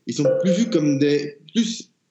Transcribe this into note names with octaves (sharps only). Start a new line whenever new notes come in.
C5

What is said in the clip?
Ils sont plus vus comme des plus